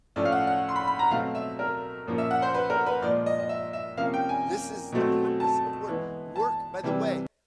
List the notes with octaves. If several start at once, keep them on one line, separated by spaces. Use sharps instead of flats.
A2 F3 A3 C#4 D5
F5
F#5
F#5
C6
B5
B5
A#5
B2 F#3 A3 C4 F5
E5
A#4
A#2 F3 A#3 C#4
E5
F#5
C5
B4
A#4
B4
A#2 F3 G#3 D5
D#5
D#5
E5
E5
C3 F3 A#3 C#4 F5
G5
G#5
B2 F#3 A3 C4
A5
E3 G#3 B3
A5
C3 E3 G3